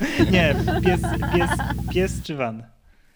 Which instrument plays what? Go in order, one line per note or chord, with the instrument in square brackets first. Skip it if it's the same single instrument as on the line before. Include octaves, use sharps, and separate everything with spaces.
[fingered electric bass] B1 E2 A2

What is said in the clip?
Nie, pies, pies, pies czy van?